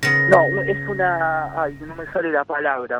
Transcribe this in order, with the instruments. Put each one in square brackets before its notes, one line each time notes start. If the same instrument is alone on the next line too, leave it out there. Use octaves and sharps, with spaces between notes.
[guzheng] C#3 B3 [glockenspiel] A#6